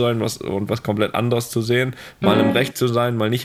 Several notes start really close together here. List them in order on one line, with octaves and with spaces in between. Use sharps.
G3 F#3 A#2 C#4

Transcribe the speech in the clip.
sein was, und was komplett anderes zu sehen, mal im Recht zu sein, mal nicht